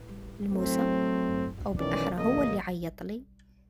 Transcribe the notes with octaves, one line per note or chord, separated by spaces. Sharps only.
F#3 A3 C4
B1 D#3 E3 C#4 D5
A1 F2 C#3 A#3 D#5